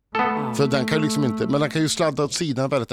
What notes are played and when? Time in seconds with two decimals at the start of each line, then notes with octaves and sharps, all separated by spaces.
0.15 A3 B3 A4